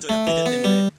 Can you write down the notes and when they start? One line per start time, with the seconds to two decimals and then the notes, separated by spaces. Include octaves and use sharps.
0.09 A3
0.27 E3
0.46 B3
0.64 G3